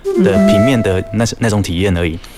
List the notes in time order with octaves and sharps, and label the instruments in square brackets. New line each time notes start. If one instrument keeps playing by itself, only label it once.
[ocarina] G4
F4
G4
E5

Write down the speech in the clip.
的平面的那那种体验而已，